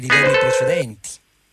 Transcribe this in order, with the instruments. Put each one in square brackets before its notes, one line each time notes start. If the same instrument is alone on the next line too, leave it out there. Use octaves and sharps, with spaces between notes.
[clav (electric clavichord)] B3 D#4 G#4
[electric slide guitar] B4 C5
[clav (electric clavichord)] A4